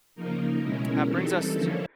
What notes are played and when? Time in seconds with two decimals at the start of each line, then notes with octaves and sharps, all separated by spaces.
0.15 C#3 F3 A#3 D#4 A#4
0.61 B2 G#3 C#4 E4
1.07 E3 G3 C4 D#4 A4
1.53 D3 F3 A#3 C#4 E4